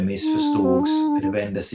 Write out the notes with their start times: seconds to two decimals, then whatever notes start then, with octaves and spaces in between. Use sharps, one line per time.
0.21 D#4
0.42 D4
0.64 C4
0.80 D4
0.86 D#4
1.08 D4
1.22 D4